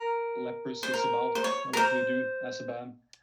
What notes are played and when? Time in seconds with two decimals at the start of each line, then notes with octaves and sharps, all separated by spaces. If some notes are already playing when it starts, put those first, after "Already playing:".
Already playing: A#4
0.83 C5
0.94 A#4
1.35 C5
1.44 C#5
1.73 A#4
1.77 C5